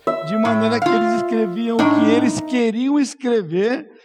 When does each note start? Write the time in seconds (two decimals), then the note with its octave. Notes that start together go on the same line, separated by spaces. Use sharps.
0.07 E5
0.45 A2
0.82 F4 F5
1.79 A2 D4 D#4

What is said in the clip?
de maneira que eles escreviam o que eles queriam escrever,